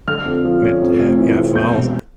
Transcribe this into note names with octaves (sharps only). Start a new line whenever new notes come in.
D3 F6
F2
F3
C#4
F2
F1
E3
F1
E2 G6
E1